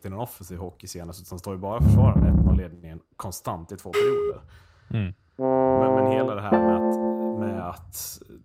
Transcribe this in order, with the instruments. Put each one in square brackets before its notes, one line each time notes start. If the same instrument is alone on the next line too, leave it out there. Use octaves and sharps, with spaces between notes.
[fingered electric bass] D2 G#2
G#1 C#2 E3 G3
[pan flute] G#4
[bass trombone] C3
[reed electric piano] A3 F4 C5 D5 G5 A5